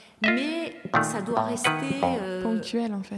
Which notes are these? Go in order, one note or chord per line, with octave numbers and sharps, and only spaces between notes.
F4 D#5 E5
A#2 D#3 A3
A2
D#3 E4 B4 F#5
F2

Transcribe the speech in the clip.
Mais ça doit rester. Euh, ponctuel en fait.